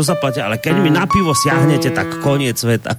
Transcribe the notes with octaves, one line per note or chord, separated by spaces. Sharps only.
D5
C#3
C#6
E3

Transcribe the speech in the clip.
zaplatia, ale keď mi na pivo siahnete, tak koniec sveta.